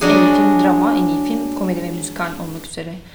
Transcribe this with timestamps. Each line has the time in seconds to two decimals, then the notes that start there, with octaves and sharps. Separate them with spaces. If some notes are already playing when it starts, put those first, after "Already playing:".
0.01 F#3 G#3 D4 F#4 G#4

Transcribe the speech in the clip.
En iyi film drama, en iyi film komedi ve müzikal olmak üzere